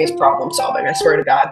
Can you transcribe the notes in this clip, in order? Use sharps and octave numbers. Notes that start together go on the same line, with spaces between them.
F4
B5
G5
G#4